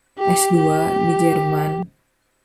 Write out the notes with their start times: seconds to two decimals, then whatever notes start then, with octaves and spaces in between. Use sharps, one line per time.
0.19 G4
0.57 G4